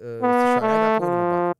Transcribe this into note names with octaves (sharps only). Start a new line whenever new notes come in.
B3
A3
F3